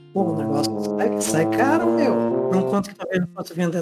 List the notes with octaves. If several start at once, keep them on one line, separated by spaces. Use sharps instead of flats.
A2
G#2
A2
A#2
C3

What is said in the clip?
Pô, o negócio sai, sai caro, meu por um quanto que talvez não possa vender